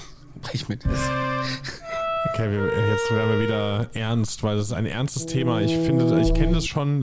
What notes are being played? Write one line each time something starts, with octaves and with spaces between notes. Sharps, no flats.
C3 C5 D5
E5
A#4
E3
D1